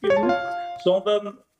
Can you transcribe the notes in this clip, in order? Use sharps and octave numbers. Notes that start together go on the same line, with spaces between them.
G4
C#5
A5
F4
F5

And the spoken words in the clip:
genug, sondern